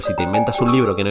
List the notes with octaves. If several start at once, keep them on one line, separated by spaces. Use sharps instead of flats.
C#5 D5 D#6
C5 G5 A#5
D5 G5 G#5
G4 G5
C#6 D#6 E6
A4 B4 E6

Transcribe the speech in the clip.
si te inventas un libro que no